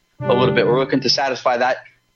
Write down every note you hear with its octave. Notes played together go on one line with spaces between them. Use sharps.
G1 G2 C3 G3 D4
D3